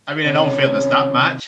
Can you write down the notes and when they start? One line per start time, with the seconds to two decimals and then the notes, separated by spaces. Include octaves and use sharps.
0.25 C3 D#3 C#4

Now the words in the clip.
I mean, in all fairness, that match